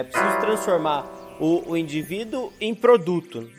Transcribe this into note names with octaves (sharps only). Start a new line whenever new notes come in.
F#3 G3 E4 F4 B4 D#5